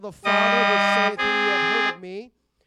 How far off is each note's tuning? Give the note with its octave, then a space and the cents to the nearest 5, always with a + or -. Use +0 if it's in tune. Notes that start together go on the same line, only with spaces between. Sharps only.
G3 +25 D#5 +0 D#6 -40
C4 +0 G#4 -5 D5 +30